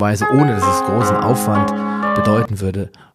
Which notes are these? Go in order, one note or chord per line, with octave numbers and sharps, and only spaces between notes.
G#4
F#5
C4
G#2
C#4
D5